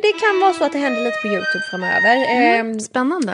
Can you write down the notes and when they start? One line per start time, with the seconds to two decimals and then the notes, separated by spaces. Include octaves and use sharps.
0.11 E4
0.82 D#5
1.40 G6
1.80 A#5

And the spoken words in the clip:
Det kan vara så att det händer lite på Youtube framöver. Ehm, Spännande.